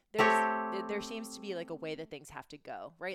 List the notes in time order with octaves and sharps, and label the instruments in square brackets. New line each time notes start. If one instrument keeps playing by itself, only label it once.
[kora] A3 C4 G4 C#5